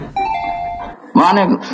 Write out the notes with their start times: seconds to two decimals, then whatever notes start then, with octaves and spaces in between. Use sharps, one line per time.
0.16 G5
0.25 A5
0.34 F5